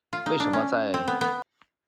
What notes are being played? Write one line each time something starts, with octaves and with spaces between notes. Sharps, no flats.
F4
D#4
D4
C#4
C4
B3
B3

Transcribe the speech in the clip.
为什么在